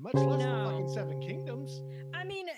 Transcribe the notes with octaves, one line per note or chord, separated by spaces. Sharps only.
C#3 G4 C5 G#5